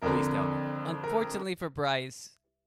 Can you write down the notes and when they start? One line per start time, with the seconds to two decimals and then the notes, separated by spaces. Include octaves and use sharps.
0.02 F2 D3 A#4
1.04 A#4